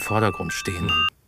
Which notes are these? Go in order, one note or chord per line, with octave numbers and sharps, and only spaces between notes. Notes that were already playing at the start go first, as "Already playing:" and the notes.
Already playing: E7
D6
G6
D#6 F7